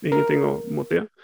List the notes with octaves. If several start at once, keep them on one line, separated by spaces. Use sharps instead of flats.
A#4